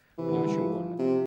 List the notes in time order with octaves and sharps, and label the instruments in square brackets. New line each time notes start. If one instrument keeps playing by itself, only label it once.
[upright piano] C3 [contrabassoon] E3
[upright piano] D3
G3
F3
[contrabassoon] C3